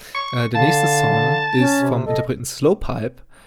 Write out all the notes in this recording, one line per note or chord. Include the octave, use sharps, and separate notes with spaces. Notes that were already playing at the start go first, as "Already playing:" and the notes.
C#6
D3 F5 A5
C#4
C3
A4 D#5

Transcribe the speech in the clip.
Äh, der nächste Song ist vom Interpreten Slowpipe